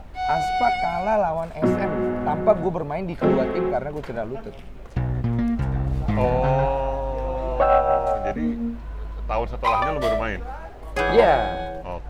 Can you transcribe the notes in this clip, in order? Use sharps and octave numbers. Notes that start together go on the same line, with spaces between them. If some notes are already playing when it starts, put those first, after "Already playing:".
F#5
G#2 B2 F#3
F#3 G#3 A3 C4
B1
A#2
A#3
C2
G#2
D#1
C#3
C#5 D#5 F#5 G5 E6
A#3
G5 B5 C6 D#6
D5
E5
E3 G#4 C#5 F#5 G#5 G6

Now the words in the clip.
Aspak kalah lawan SM tanpa gue bermain di kedua tim karena gue cedera lutut. Oh, jadi tahun setelahnya lo baru main? Iya. Oke.